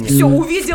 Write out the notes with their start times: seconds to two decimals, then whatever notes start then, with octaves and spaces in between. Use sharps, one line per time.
0.09 C#3